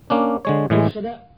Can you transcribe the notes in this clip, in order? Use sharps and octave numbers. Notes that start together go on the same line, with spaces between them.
A#3 C#4 D4
D3 G#3 C#5
A2 E3 G#3